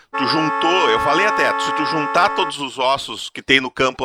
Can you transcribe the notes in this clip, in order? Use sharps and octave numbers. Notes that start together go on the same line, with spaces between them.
C#4 A4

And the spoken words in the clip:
tu juntou, eu falei até, se tu juntar todos os ossos que tem no campo